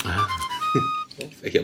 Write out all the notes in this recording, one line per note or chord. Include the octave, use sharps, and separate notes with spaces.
D6
C6
C6
B5
D#6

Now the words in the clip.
Auf welcher